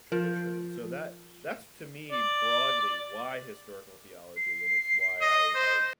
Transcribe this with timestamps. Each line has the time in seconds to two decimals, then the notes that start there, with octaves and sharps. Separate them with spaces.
0.12 F3 F4 A#4
2.12 D5
4.37 C7
5.21 D#5
5.55 C5 G6